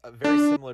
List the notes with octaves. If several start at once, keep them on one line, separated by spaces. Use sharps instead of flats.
D4